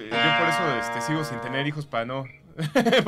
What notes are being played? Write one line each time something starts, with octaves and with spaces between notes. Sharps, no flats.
A#2 A#3